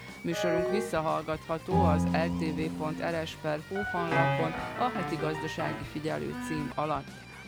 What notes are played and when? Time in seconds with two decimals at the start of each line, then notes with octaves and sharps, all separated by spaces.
0.31 G#4 D5 D#5 F#6
0.47 F#4
0.68 G#3 B3 A#4 G5 D6
1.71 F2 B4 G#5
3.75 F#5
3.97 G4
4.11 C#3
4.40 B3
4.54 G#1
4.75 A3
4.95 D3
5.19 G4
5.35 A#5
5.59 A2
6.31 B3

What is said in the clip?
Műsorunk visszahallgatható az rtv.rs.hu honlapon a heti gazdasági figyelő cím alatt.